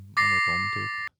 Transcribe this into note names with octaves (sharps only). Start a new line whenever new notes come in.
D6 A6 A#6 C7